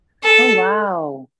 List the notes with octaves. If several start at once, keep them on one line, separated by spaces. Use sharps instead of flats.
A4